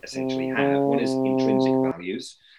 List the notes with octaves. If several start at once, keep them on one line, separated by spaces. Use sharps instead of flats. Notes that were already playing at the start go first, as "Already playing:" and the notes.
C3
C#3
C3